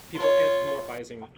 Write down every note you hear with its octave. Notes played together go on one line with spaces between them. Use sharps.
F4 C#5